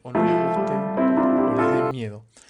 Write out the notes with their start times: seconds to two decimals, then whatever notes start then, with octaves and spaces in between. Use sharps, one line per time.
0.15 F3 A3
0.56 G3
0.97 C4 E4
1.17 D4 F4
1.38 E4 G4
1.58 F4 A4